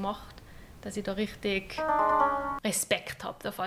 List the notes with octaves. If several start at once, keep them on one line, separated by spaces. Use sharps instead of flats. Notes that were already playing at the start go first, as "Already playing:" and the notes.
D#4
D4
G#3
D4
C#4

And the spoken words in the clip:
macht, dass ich da richtig Respekt habe davor.